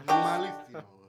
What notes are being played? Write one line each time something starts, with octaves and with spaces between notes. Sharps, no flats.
D3 D#3 F#4 G4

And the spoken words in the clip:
Incluso- Malísima. güey.